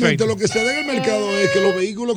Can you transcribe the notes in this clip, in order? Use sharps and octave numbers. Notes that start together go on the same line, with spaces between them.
F#5
C4
C#5